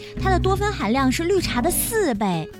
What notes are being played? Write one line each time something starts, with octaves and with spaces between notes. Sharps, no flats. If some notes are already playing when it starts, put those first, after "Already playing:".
B1 C4
D3 C#4
B1 C3
G1 A#2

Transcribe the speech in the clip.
它的多酚含量是绿茶的四倍。